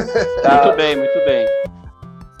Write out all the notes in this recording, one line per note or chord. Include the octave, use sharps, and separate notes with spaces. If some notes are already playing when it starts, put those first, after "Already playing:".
B4
A4
A#4
A4
C#5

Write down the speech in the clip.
Tá. Muito bem, muito bem.